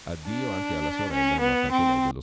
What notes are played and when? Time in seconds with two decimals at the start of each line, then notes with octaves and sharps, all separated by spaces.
0.24 D4
1.12 C#4
1.40 B3
1.70 C4